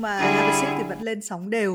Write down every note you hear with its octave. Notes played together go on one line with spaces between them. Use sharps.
D3 G3 E4 G#4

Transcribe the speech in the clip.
mà Have a Sip thì vẫn lên sóng đều.